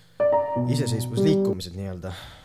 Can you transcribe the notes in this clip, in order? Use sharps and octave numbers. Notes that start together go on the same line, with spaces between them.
D5
A#5
B2
G3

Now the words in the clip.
iseseisvusliikumised nii-öelda